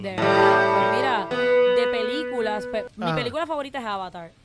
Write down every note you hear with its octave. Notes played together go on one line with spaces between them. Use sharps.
A2 G3
B3